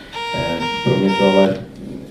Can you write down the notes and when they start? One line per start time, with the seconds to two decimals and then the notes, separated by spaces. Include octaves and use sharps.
0.12 A#4
0.59 A#4
1.06 A#4